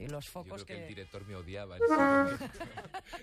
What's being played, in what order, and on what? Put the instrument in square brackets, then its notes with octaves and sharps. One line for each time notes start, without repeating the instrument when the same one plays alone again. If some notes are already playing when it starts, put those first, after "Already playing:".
[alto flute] A#4
D#4
C#4